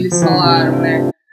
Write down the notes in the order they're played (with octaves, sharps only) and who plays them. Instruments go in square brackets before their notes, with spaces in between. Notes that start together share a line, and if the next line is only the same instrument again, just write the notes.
[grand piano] F3
E3
D3
[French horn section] G2 E3 A3 D4 F4 [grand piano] C3